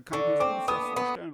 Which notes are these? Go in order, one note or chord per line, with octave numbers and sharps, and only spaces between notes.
D3 C#6
C4 D6
B3 D#6
B3